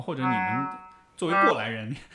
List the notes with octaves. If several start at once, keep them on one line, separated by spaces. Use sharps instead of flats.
F#3
G3